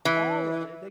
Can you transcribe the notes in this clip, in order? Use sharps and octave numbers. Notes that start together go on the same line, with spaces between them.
E3